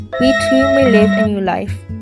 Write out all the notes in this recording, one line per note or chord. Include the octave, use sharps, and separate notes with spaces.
C5 E5 A#6
G3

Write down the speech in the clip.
we too may live a new life.